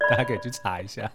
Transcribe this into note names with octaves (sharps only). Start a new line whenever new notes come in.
D5 B5